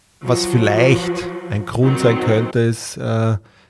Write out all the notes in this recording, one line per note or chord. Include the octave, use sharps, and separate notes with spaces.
F3 F#3 F#4
D#3 F#3 C4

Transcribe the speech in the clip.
was vielleicht ein Grund sein könnte, ist, äh,